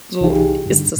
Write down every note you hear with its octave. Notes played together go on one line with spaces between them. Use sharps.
C2 E3 D#4 F4 G4 G#4
G2 D3